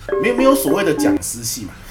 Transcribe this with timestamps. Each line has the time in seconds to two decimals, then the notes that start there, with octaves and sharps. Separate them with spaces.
0.09 G4 D5
0.38 E4
0.68 G4 D5
0.97 D4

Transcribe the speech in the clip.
没有没有所谓的讲师系嘛。